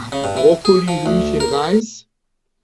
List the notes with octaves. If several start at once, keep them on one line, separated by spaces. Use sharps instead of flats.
C#3
G2
E3
G#4
F3
D2
A#4